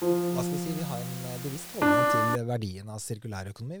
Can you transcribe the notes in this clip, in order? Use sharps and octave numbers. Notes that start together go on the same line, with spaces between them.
F3
D4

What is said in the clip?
hva skal vi si, vi har en eh, bevisst holdning til verdien av sirkulær økonomi.